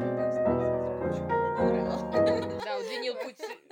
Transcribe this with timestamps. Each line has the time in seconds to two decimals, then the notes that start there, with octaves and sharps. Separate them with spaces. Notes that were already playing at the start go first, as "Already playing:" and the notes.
Already playing: B2 G#3 C4 D5
0.17 D#5
0.36 D#5
0.45 E2 B2 G3 B3 E5
0.60 D#5
0.73 D5
0.87 C#5
1.01 F2 D3 F3 G#3 C5
1.29 A#4
1.57 D#2 D#3 F#3 A#3 C5
1.86 C#5
2.13 G2 E3 G#3 B3 D#5
2.32 D#5